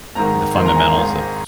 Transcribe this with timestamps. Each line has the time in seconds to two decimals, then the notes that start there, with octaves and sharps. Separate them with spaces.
0.15 G#1 G#2 D#3 A#5
0.55 G#1 G#2 D#3 C6
0.66 A#5
0.76 G#5
0.86 F5
0.95 G#1 G#2 D#3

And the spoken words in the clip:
the fundamentals of